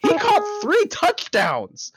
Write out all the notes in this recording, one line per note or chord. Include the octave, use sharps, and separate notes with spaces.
G#4
E4
G#5
A#4
G#4